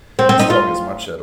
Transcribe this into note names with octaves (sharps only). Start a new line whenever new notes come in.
C4
C4
D#4
F4